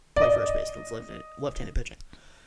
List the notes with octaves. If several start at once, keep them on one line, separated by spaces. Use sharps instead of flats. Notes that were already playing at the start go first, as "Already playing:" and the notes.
D5
D#5